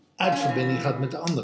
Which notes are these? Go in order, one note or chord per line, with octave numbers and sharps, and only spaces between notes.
F4
C#4
A#3
E3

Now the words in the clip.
uit verbinding gaat met de ander.